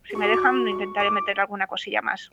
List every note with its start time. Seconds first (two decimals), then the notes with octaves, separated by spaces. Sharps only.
0.10 G#4
0.15 F#4 C#6
0.24 D6
0.34 C#6
0.72 C#6
1.00 D6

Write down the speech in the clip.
Si me dejan, intentaré meter alguna cosilla más.